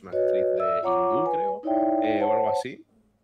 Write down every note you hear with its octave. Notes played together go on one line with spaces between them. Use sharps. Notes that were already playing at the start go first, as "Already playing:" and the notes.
F#4 B4 C#5 D#5
D5 E5 E6
F4 C#5 F#5 A#5 C#6 D6
B4 G#5
D#4 E4 C#5 D5 E5 G5
C5 C#5 F#5 A5